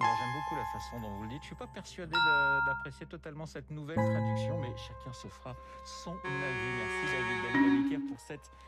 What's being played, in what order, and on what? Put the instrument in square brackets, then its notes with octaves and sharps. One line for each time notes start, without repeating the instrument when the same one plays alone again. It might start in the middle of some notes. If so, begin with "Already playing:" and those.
[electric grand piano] G#5 A5 C6
[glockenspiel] A#5 F6
[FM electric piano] A2 C5 G#5 B5 B6
[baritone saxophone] F#3
[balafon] C#4 D4